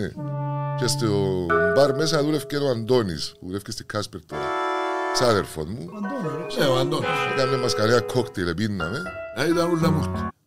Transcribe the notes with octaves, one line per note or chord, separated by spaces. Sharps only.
C#3 D4
G#4 E5 D6 E6 F#6
E4 F#4 A4 D5 F5
G4 A#5
C#5 E5 F#5 B5 C#6
D#4 A#4 D#5 D#6
C#4 G4 G#4 A5
D4 D#4 F4 F#4 D5 E5
D#4 F4 F#5 A#5 C6 E6
G#3 B3 C4
F6
E5
E4
F#2
D2